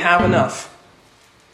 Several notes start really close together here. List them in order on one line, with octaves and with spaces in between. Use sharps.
A3 G#2 C3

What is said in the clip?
have enough.